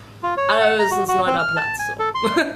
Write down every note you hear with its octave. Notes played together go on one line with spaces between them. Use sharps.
F4
C#5
F#5
A#5
F#4
F#4
C4
F6
A5
G#5
A4
C6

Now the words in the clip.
alles neunter Platz. So.